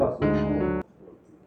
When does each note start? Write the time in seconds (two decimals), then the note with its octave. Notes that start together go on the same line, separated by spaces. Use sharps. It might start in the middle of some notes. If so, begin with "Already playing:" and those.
0.21 D2 G#2 G#3
0.47 D4
0.60 F#3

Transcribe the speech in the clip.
갔습니다.